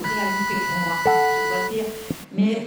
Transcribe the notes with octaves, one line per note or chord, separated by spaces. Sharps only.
B5 F#6
A4 F#5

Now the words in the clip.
de réalité pour moi, je dois dire, mais